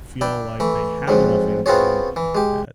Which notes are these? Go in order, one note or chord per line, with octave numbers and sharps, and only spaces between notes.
D4 E4 G5
E3 A3 B5
F2 G#2 F#3 G#3
B3 C4 F4 F#4 G#4 C#5
E3
G#3 G4